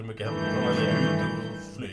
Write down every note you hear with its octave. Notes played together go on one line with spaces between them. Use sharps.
G2 D#3 E3 A3 G6